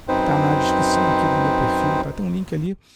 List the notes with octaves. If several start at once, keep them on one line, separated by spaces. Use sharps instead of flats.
F#2 C4 D#4 B4 C5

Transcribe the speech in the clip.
está na descrição aqui do meu perfil, tá? Tem um link ali,